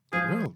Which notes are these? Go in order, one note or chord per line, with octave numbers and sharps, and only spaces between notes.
F3 G#4